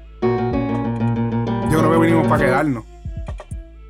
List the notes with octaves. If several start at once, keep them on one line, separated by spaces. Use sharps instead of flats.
A#2 F#4
A#2
A#2 C#4
A#2
A#2
A#2
A#2
A#2
A#2 G3
A#2
A#2 F#3
A#2
A#2 F#3
A#2 G3
A#2 F#3